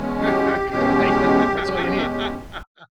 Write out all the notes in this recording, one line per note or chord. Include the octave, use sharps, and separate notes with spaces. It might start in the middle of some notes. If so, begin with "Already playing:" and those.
Already playing: E2 B2 G#3 C#4
G4
E2 B2 G#3 C#4 G4
E2 B2 G#3 C#4